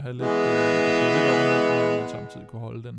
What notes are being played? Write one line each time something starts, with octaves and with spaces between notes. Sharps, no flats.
E3 G#3 B3